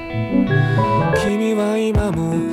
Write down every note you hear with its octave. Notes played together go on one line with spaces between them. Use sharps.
A2
G3 B3 C#4
A#2 D3 G4 G#6
A2 G#3 C#5 B5
D3 E3 B4 D5 G#5 G6
E2 A4 C5 G#6